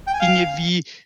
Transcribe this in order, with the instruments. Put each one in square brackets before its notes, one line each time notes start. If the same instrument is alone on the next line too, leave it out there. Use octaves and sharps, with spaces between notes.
[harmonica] G5
G#5
F5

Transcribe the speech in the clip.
Dinge wie